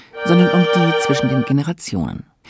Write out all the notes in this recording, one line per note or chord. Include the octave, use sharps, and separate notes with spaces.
A#4 D5 G5